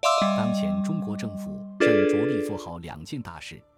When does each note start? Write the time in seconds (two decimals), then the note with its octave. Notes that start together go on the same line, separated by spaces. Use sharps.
0.03 D5 E5 F5 C6 D6 E6
0.18 G3 D#5
1.80 D4 F4 G#4 A4 B4 D5